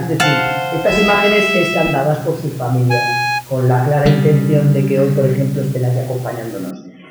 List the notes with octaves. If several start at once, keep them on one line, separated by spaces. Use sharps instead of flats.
C5 F5 F#5 A5
E5
G#5
C#3 G3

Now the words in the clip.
es decir, estas imágenes están dadas por sus familias, con la clara intención de que hoy, por ejemplo, estén aquí acompañándonos.